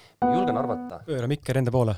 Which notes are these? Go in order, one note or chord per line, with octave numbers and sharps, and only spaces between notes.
B3 F#5